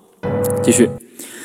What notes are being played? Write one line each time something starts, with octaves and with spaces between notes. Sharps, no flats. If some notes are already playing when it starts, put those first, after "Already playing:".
F#1 G#2 B4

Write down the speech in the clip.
继续，